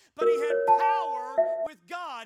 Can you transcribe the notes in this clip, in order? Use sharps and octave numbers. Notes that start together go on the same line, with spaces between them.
A#4
C#5
A5
E5